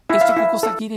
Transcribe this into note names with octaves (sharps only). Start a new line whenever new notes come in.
E4 E5
F5
E5
E4
A4